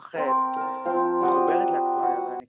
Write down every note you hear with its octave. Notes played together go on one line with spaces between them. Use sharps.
C4 A#4
A#4 A5
F3 C4 F4
G3 F4 F#4 D#5
F#4